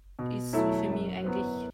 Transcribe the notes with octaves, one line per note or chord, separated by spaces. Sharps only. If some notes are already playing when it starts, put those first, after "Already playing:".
B2
F#3 A3 E4
F#2
F#3 B3 F#4 C5